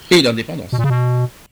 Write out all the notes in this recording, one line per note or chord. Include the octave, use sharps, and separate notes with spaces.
B2
A#2
C#3
B2